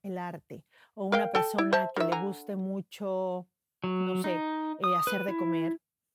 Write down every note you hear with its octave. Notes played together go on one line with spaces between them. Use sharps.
A#4 F5 G5
A4 G5 A5
E4
C5 E5 A5
D#3 E5
D3 G#5 A#5
F#3
D#4
D#6
B4
E4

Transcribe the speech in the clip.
el arte, o una persona que le guste mucho, no sé, eh, hacer de comer,